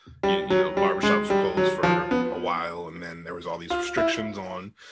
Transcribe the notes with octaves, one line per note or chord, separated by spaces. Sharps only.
G3
F#3
G3
G#3
G3
F#3
F3
B3
F4
E4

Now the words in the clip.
You you know, barbershops were closed for a while, and then there was all these restrictions on